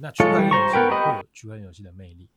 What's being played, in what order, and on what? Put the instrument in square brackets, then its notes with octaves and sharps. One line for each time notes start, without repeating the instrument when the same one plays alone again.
[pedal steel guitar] G#3 F4 A4 C#5
G3
C5 A#5 C#6
B3 A#4 B4 G5
G4 D#5 B5